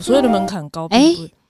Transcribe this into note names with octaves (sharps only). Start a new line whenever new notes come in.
F4
D#4 G4
F5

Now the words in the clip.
所有的门槛高并不，